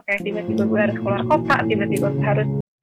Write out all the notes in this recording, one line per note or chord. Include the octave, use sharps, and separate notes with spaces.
F3
A2
A#2
B1
E3
A2
C#3
C#2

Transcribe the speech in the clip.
Kayak tiba-tiba gue harus keluar kota tiba-tiba harus